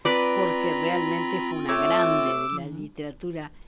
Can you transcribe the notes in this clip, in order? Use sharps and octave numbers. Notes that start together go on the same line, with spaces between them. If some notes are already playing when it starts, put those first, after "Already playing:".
C4 F4 B4 D5 A#5 B5
A3 C#5 D6 E6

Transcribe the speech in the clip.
porque realmente fue una grande de la literatura